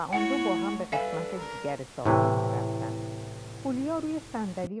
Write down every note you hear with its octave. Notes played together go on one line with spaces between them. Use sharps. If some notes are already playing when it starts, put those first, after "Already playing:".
A3 E4 F#4 C#5 F#5
G3 D4 A4 B4 E5 F5 G#5
A#4
A2 C3 E3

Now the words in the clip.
آن دو با هم به قسمت دیگر ساختمان رفتند. خولیا روی صندلی